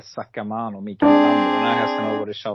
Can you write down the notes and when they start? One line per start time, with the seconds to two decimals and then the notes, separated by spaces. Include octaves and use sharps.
1.02 C4 D4 G#4